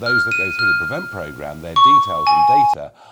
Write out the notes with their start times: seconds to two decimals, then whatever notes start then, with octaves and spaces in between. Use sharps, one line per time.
0.06 F6
0.32 D#7
0.59 F6
1.76 C#6
2.27 G#5